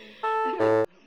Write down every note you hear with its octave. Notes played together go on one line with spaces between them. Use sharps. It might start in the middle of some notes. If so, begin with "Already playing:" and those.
A4
A2